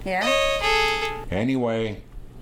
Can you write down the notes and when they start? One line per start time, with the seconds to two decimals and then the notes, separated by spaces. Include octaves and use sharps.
0.21 C#5 D#5
0.61 G#4 A4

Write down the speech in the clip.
Yeah. Anyway,